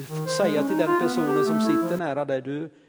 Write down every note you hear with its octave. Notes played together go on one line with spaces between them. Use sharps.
D#3
C5
G#3
C#4
D#4
F4
B3
B3
G4
A3
E4
F3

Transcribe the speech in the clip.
säga till den personen som sitter nära dig, du,